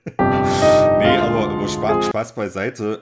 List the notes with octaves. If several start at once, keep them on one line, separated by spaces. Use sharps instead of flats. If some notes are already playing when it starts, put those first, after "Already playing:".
G1 F2 C3 G3 D4 G4
D#4 D#5
D2 D3 G#3 D4 F4 F5
F3 G#3 C4 G#4 G#5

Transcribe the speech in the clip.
Nee, aber, aber Spaß, Spaß beiseite.